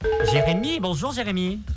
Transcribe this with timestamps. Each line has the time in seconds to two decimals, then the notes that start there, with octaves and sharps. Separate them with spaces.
0.04 A4
0.12 G#5
0.20 A#4
0.28 G#5
0.36 E5